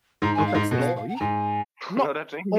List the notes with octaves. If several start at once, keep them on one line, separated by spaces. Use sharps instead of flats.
G#2 A#5
G#2 G#5
F5
G#2
D#5
B2 D#5
F5
F5
F#5
A#5
G#2 G#5